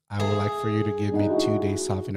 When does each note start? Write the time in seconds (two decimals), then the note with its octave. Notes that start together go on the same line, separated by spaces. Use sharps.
0.20 G#4 A4 E5
1.12 D4 D#4 F#5
1.29 E4 F#4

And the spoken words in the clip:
I would like for you to give me two days off in